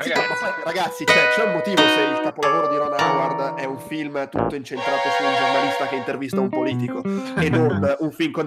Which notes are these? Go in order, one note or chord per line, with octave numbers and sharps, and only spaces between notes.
B4
B4 D#5 F#5
D#4 F#4
G#4 A4 C#5 D5
D3 E3 A#4 D5 A#5 C#6
A1 A#2
B4 C#5 F5 G5 A#5
G3
D#4
B2
C4
G3
C4
E2
B2
G2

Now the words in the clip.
Sì, poi, ragazzi cioè, c'è un motivo se il capolavoro di Ron Howard è un film tutto incentrato su un giornalista che intervista un politico e non un film con